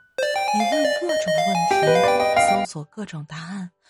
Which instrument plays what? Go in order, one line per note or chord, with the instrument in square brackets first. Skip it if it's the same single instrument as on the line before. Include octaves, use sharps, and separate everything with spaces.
[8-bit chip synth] C5
D5
G5
G#5
F5
D#5
D5
D#5
D#5
F5
G#5
[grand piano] G4 [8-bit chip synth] G5
[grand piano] B4 [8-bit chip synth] D#5
[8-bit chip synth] F5
[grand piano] D5 [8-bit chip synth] G5
[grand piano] D#5 [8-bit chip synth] G5
[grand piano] F5 [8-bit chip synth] G5
[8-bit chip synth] G5